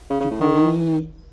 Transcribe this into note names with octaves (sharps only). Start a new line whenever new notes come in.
C#3
C#3
A2
D#3